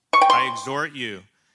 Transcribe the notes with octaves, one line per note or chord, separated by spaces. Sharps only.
C#6
G5
C6